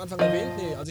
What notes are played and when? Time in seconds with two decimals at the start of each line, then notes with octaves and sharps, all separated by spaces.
0.19 F3 D#5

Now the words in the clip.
Anfang erwähnt? Nee, also